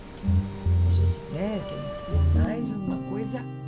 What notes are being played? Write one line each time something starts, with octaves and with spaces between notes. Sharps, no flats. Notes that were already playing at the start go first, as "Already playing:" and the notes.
F2
F2
E2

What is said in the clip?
A gente né, tem que ser mais uma coisa